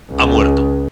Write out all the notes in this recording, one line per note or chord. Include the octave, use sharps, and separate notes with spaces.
C#2